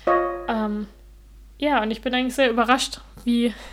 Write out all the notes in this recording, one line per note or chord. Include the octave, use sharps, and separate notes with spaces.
F4 C#5 D#5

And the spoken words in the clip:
Ähm, ja, und ich bin eigentlich sehr überrascht, wie